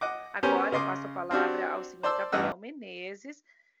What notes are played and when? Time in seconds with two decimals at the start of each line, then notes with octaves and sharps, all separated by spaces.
0.01 D#5 F#5 D6
0.43 B3 C#4 G4 A#4 C5 G#5
0.72 C#3 D#5 C6 D6
1.31 C4 D4 F#4 G4
2.03 C5 D5 A5 C6 E6
2.32 A1 G2 D#5 F#5 E6